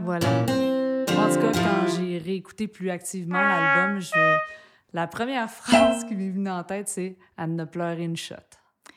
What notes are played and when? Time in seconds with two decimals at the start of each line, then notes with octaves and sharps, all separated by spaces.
0.21 A#2 E3 C#4
0.48 C4
1.07 D3 F3 C4 G4
1.53 F3 E4 F4 G4
3.33 C#4
4.13 D#5
5.72 A#3 E5 G5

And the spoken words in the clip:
Voilà. Moi, en tout cas, quand j'ai réécouté plus activement l'album, je, la première phrase qui m'est venue en tête, c'est «Elle ne pleure une shot».